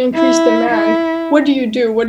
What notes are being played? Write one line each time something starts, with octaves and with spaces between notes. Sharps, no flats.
E4
E4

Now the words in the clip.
increase demand, what do you do? What